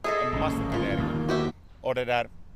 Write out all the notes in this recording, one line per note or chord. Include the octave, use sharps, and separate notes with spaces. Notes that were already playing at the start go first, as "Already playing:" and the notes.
G#4 A4 D#5 E5
D1 G#1 C#4
A#3
E3 F4
E2 D#3 A#3
F#4 G4 E5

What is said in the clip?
en massa turneringar. Och det där,